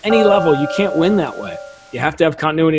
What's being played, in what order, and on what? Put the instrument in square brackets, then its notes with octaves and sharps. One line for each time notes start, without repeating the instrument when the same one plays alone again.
[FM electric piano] C#5 D5 G5 F6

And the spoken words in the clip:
any level. You can't win that way. You have to have continuity.